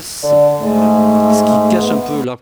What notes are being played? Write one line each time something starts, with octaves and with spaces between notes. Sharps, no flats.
D3 D5
G#2 A3
B3